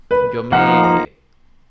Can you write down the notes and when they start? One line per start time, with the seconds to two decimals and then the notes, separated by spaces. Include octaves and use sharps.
0.11 B4
0.52 F3 A#3 D#4 F#5
0.84 A#5